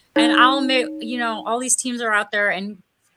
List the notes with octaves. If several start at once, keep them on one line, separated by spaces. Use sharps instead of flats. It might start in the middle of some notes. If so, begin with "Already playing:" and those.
D#4 C#5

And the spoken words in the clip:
and I'll admit, you know, all these teams are out there and